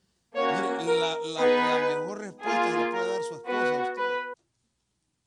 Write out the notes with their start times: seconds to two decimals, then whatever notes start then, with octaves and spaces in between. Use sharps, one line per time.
0.34 A#3 C#4 F#4 C#5
0.87 A#4
1.38 B3 D#4 G#4 B4
2.42 A#3 F4 G#4
2.94 A#4
3.46 B3 F#4 B4
3.97 B4